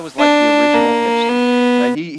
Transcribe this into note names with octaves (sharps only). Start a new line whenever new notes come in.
D4
A#3
B3